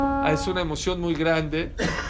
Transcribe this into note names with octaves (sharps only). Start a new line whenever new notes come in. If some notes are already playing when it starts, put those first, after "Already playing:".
Already playing: C#4